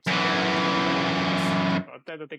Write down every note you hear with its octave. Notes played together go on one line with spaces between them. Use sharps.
F#2 E3